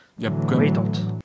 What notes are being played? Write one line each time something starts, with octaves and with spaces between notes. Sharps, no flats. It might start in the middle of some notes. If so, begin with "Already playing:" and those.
A2 D3 E3 F#3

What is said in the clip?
il y a quand même Oui, il tente.